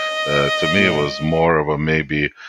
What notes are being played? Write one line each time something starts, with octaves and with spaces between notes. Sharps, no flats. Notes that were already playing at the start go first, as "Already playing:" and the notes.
Already playing: D#5